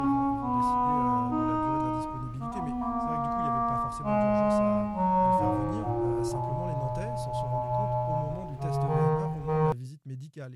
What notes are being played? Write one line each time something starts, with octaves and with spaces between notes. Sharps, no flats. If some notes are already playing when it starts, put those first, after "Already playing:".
Already playing: C#4
B3
D#4
A#3
B3
A#3
G#3
F#3
G#2
A#2
B2
C#3
D#3
D#3